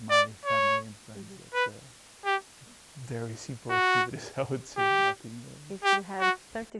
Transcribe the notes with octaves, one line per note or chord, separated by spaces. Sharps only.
D5
C#5
B4
G4
F#4
G4
G4
F#4